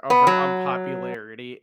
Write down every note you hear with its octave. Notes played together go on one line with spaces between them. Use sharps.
B3
F#3